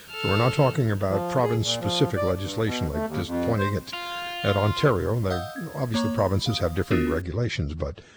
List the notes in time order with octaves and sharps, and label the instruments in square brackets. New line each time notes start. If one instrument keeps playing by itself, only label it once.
[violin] A4 F6
[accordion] F3
G#4
A#2
F3
D5
G2
B2
A3
D#2
F2
C5
[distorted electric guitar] F4
[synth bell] D#5 F5 F#5 D#6 E6 G6
G#6
A#3 C#5 A#5 C#6
B5
F5 D#6
B3 D4 F4 F#4 A#4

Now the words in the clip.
so we're not talking about province-specific legislation, like just pointing it at Ontario. They're, obviously, provinces have different regulations, but